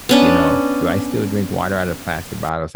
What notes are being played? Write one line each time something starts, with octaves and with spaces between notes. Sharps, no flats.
B3 C#4 D4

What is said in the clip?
you know, do I still drink water out of plastic bottles?